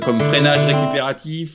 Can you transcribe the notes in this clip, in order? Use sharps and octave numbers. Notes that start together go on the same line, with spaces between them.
E4
D3
E4
D3
C4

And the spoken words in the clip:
comme freinage récupératif